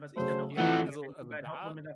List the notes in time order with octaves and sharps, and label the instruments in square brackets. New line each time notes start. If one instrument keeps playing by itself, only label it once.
[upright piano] C#3 F#3 A3 [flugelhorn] C5
[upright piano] F1 F3 G7 [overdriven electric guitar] E3 A3 [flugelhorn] F#5